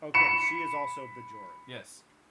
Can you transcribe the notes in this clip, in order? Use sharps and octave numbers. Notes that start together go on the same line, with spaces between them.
B5 C#7 E7